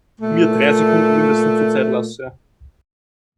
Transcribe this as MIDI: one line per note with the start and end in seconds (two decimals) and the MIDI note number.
0.21 2.09 46
0.21 2.09 57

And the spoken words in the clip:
mir drei Sekunden mindestens zur Zeit lasse.